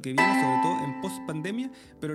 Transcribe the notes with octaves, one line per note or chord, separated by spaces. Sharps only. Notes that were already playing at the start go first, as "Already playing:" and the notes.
C4 A5 B5